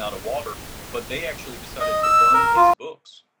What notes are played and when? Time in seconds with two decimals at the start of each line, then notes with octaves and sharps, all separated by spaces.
1.80 D#5
2.03 E6
2.34 A#4
2.56 F4